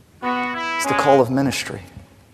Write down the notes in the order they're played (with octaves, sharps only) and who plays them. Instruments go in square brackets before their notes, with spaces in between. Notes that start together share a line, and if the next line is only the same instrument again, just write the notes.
[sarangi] B3 [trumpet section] F#4
[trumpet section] E4
[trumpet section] G#3 [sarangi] C#4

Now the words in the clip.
It's the call of ministry.